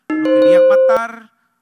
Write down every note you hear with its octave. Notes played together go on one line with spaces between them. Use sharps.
D#4
C5
C5